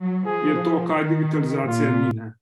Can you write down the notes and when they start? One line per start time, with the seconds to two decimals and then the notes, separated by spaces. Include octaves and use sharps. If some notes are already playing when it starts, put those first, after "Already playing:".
Already playing: F#3
0.26 F3 G#4
0.97 D#3
1.67 A#2 F4